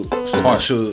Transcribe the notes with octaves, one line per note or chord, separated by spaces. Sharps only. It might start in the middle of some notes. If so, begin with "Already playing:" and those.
B3 A4 C5
F#2 G4 B4
C5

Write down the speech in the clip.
人募集